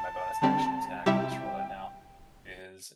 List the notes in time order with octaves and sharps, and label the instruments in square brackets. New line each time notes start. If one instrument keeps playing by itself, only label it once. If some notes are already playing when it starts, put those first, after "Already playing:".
Already playing: [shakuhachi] A5
[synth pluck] D3 G3 C4 G4 D5
[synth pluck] C3 G3 E4 G4 E5 [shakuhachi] G5